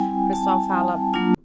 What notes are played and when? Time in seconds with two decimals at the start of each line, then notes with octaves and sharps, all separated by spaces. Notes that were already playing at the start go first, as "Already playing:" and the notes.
Already playing: G3 C4 E4 G5 G#5
0.33 A5
1.14 F#3 A#3 D4 F4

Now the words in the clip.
O pessoal fala